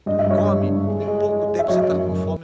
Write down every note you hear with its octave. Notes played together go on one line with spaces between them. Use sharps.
G2 D#5
E5
G2 C#5 D#5
G2
G2
G#3
G#3
G#3
G#3
E5
F#3 C#5 D#5
F#2
F#2